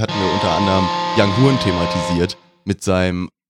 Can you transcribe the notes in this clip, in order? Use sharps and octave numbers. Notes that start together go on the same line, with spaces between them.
F3 D#4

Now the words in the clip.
hatten wir unter anderem Young Horn thematisiert mit seinem